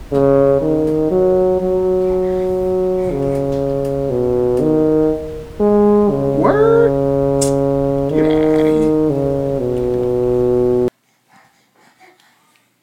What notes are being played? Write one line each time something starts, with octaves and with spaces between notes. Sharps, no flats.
C#3
D#3
F#3
F#3
C#3
B2
D#3
G#3
C#3
D#3
C#3
B2